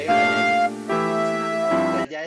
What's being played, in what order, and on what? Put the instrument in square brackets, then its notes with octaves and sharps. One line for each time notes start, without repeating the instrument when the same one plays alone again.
[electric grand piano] A#2 A3 D4 G4 [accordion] F5
[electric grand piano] E3 A3 E4 G4 [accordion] E5
[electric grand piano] G2 F3 C4 E4